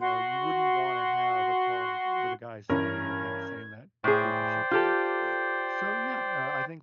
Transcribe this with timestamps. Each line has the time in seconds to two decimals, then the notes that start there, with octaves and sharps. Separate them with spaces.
0.01 F#4 F#5 C6
2.70 G2 E3 C#4 A#4 G#6
4.04 A2 G#4 C5 D5 G5
4.71 F4 G4 A4